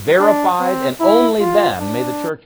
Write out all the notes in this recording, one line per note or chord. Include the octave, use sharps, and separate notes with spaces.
D4
C4
E4
F4
D4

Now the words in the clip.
verified, and only then may the church